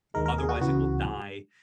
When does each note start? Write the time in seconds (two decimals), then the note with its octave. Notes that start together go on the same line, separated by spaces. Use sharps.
0.14 D#2 D#3 G#3 A#4
0.26 A#4
0.38 G#4
0.49 F#4
0.60 C#2 C#3 E3 B3 F#4